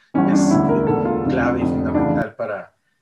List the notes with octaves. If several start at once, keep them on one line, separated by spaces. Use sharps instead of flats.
G1 G2 E3 C#4
D4
E1 D2 D3 E4
A#4
E1 D2 D3 A4
F4
F1 F2 D3
F1 F2 D3
D2 C#3 E3 D4